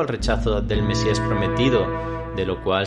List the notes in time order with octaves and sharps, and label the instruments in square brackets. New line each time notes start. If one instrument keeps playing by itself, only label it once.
[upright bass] G#1 A#2
[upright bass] A#1 A3 [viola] E3